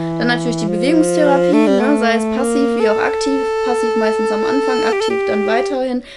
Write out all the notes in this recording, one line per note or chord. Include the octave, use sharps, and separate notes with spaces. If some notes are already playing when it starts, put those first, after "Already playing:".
Already playing: E3
F3
A3
G3
A3
A#3
A4
G4
A4
G4